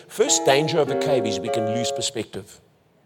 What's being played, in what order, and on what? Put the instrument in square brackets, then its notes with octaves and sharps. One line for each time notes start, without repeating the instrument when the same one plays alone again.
[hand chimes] E4 A#4 E5 G#5
C4 G4 A#4 C#5 F5
G#4 C#5 F5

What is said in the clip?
First danger of the cave is we can lose perspective.